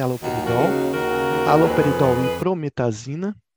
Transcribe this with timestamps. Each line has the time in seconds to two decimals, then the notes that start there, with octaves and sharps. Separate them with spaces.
0.23 D#2 D#4 F#4
0.41 F3
0.46 F#4 A#4
0.58 C#3
0.70 D#4 F#4
0.75 D#2
0.93 D#2 F#4 A#4
1.10 C#3
1.28 D#2
1.45 D#2
1.63 F2 G#4 B4
1.81 F2
1.98 F2
2.16 F2
2.23 B4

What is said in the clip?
aloperidol, aloperidol e prometazina,